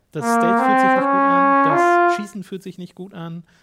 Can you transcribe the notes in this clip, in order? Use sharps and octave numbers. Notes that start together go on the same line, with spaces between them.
A#3
C4
C#4
F4